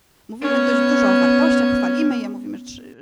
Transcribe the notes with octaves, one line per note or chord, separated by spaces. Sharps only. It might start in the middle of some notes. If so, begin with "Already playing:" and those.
B3 C#4